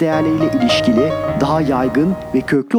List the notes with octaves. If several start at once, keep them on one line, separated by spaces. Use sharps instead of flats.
A#1 G#2 D#3 C#5
D#5
F5
G1 G2 D#3 D#5
D#5
C#5
D#2 C#3 D#5
A#1 A#2 D#5
D#5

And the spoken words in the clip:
değerleriyle ilişkili daha yaygın ve köklü